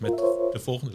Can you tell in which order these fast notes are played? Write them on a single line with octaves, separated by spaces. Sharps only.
A#4 F4 E5 C#5 C5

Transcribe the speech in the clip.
met de volgende